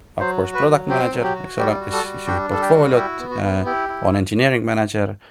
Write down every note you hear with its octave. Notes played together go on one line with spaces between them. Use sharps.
F#3 C5
F#4
B4
F#3
C4 G4
F#3
G4
F#4
G3 G4
F#4
A4
G3
D4 G4
G3 A4
G4
F#4
E4 G4
B3
F#4
B3
E4 G4
E4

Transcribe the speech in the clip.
of course product manager, eks ole, kes siis juhib portfooliot äh,, on engineering manager